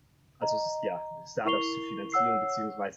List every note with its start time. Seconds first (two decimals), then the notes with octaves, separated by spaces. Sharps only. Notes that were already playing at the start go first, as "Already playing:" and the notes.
0.42 D#5 A#5
1.45 E4 A#4 C#6 C7 F7 G7
2.12 C#5 F#5 E6 C7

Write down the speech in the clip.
also es ist, ja, Startups zur Finanzierung bzw.